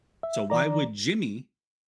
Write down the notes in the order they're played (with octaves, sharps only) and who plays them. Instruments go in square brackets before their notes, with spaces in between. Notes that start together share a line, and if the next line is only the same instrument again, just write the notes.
[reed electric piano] E5
E3 D5 A#5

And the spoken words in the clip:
So why would Jimmy